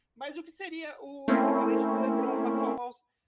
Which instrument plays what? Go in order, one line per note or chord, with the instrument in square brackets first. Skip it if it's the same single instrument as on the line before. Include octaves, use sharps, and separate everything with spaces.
[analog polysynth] A3 A#3 C4 C#4 E4